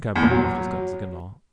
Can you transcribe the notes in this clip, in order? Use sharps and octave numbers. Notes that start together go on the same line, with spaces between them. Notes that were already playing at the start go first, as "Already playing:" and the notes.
E2
A#2
F#3